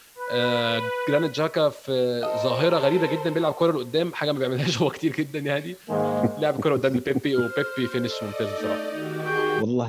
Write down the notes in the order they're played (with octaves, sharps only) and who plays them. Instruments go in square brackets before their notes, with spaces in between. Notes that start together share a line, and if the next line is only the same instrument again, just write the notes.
[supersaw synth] B4
[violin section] A4 A#4 C5 [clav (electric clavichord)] D#5
[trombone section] G#2 D#3 G#3 A#3
[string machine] C5 [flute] F6
[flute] A4 [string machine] D5 D#5
[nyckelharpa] A3 D#4
[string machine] D#3 F#4 G4 [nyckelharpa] D#4
[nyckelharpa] G#4 G5 [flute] C#6